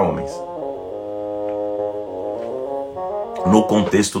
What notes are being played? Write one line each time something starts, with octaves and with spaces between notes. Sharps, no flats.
C#3
C#3
F3
F3
D#3
C#3
F#2
G#2
G#2
G#2
F#2
G#2
A#2
C3
C#3
F#3
G#3
A#3
F#3
F#3
F3